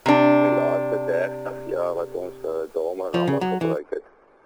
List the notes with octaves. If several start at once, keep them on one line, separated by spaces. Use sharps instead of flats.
C3 D4
F3
C#3
F#3
E3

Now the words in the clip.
die laaste 30 jaar wat ons uh, dormer ramme gebruik het